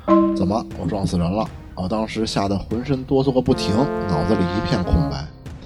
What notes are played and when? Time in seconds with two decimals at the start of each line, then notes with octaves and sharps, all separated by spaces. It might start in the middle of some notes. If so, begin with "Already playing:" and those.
0.08 G3 E4 D#5 C6
3.53 F3 A3
4.83 C#3 G#3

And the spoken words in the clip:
怎么我撞死人了？我当时吓得浑身哆嗦个不停，脑子里一片空白。